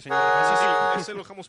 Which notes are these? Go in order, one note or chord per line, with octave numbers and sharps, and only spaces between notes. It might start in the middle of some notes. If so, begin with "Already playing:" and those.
G#4 A#4 C#5 F#5